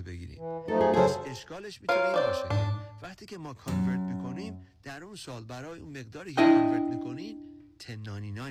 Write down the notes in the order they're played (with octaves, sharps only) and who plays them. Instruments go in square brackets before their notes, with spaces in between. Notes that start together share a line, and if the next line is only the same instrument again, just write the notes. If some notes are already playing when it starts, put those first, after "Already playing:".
[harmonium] E3
[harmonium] F3 A3 D#4 [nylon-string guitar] A4
[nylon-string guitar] G#4
[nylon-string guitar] C#3 G#4 [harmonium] F#3 A4 C5
[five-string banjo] F4 A#4 F5 [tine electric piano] C#5
[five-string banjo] C4 D5 G5
[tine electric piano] G#2 [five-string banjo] D4
[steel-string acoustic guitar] F#2
[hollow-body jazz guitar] D4 E4 D#5 G5